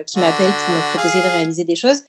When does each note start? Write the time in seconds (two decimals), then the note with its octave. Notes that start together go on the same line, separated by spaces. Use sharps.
0.17 D3 F#4
0.97 G#4 F5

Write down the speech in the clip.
m'appellent qui pour me proposer de réaliser des choses.